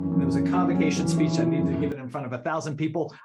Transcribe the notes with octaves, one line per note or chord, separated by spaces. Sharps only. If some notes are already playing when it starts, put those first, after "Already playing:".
Already playing: F#2 E3
F#2
C#4
F#3
C#4
E3
E4
E4
F#2